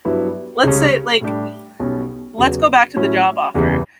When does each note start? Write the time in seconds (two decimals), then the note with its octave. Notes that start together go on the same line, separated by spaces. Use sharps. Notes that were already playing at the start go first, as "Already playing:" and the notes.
0.05 G2 F#3 B3 E4
0.64 C#2 C#3 G3 C#4
1.21 A2 G3 D4 G4
1.80 B1 B2 G3 C#4
2.38 E2 C#3 F#3 B3
2.96 A2 F#3 C#4 E4
3.54 F#1 E2 C#3 E3 G3